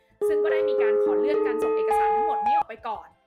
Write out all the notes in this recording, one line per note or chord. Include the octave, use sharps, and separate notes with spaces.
G#4
C5
G#4
D#4
A4
A4
G#5
G#5
G#5